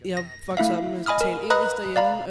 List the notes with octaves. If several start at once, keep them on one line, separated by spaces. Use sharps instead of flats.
A#6
A3 E4 E5 F5
D#5 G#5 B5 D#6 F6
A#4
B4 D#5 A#5 B5 D#6 F#6
D5 F5 A#5 B5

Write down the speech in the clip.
Jeg voksede op med at tale engelsk derhjemme.